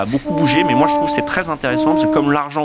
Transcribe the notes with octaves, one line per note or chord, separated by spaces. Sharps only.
D4
D#4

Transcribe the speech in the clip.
a beaucoup bougé, mais moi je trouve que c'est très intéressant parce que comme l'argent